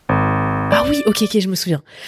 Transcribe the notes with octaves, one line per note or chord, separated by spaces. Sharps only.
G#1
D5